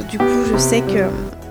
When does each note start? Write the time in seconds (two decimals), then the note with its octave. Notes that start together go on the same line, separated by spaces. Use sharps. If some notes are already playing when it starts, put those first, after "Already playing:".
0.20 B3 G4
0.53 C3
0.87 G3